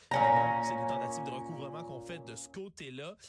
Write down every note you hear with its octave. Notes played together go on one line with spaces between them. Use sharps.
A#2 C#4 A#5